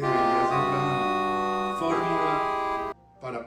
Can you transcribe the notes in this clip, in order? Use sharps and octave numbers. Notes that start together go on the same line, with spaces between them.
C3 G#3 F4 G4
G2 F#4 D#6
G#3 E4 G4 G#4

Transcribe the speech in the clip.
debería ser la fórmula para